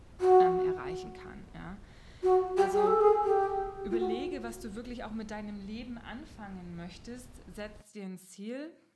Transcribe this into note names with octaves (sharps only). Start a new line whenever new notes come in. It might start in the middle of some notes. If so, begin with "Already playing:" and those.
F#4
F#4
G4
G#4
A4
G#4
G4
F4
F#4